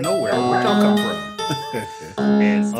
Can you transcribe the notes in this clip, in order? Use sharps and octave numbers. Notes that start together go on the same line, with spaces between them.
E5
B2
G#3
D#5
A4
C#2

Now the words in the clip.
nowhere. no Where'd y'all work. come from? And So,